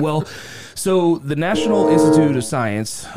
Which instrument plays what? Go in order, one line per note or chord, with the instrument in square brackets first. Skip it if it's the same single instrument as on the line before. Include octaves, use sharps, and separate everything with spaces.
[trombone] A2 [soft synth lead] D#4 [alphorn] A#4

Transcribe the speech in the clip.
well, so the National Institute of Science